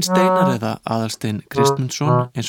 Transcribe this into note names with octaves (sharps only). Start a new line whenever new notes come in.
F#3
C#3
B2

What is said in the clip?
Steinar eða aðalstein Kristmundsson eins